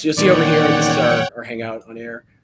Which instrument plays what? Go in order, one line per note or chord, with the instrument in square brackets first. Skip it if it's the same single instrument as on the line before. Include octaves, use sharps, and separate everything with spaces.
[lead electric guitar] E2 A#2 [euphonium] D#3 [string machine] C#5 F#5 G5 [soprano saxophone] D5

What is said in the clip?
So you'll see over here, this is our our Hangout on air.